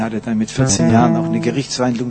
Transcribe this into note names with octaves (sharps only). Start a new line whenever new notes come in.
C3
G2
E3
A2
E3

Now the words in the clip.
hatte dann mit 14 Jahren auch eine Gerichtsverhandlung